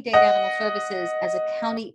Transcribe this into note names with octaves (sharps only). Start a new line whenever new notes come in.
D#5 F#5